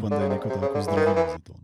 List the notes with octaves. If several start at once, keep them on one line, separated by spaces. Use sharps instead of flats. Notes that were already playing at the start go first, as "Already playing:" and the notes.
D3
C#3
C3
C3
C#3
D3
E3
D#3
E3
E3